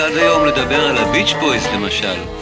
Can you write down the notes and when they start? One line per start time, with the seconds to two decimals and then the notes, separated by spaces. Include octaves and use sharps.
0.18 E4 G#4 D5
0.56 G3 B3
0.73 D3 F#3 A#4
0.96 A#3 D4 A#4
1.31 D3 F#3
1.64 B3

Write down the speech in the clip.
עד היום לדבר על הביץ' בויז למשל,